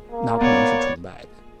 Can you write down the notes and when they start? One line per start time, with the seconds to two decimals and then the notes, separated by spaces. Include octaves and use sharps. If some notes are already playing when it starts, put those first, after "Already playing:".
0.12 A#3
0.41 B3 C#5 D5